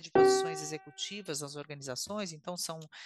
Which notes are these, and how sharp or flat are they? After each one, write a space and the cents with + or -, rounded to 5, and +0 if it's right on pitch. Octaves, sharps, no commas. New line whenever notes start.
G4 -35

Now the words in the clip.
de posições executivas nas organizações, então são